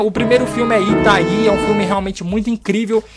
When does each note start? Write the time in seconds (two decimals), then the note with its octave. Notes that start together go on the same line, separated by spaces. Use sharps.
0.16 D#2 C#3 G#3 D#4 E4
0.52 G#4
0.88 D#2 D#3 F#3 B3 E4 A4
1.62 G#1 G#2 D#3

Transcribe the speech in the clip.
O primeiro filme aí tá aí, é um filme realmente muito incrível.